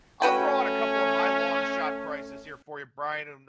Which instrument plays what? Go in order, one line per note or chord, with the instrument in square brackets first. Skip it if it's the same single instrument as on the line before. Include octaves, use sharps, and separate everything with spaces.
[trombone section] A3 C#4 [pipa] F#4 B4 G5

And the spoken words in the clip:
I'll throw out a couple of my long shot prices here for you, Brian, and